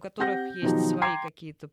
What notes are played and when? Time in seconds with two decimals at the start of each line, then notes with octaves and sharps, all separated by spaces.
0.19 C4 G4 F#5 G6 A#6
0.62 B2 D#3 F3 F#3 D#4 G4
1.02 G5 A#5 C6 D6 G#6 C7